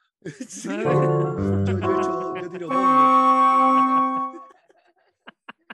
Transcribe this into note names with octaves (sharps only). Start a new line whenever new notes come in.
D3 F3 F#4 C5 D5
G2
E4 F#4 C5
C4 C#6